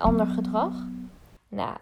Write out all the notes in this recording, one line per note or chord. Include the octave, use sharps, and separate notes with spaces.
F#3 B3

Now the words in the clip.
ander gedrag, nou,